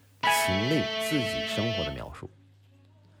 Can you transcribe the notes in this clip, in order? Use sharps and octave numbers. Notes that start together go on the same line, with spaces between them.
A3 E5 G#5 B5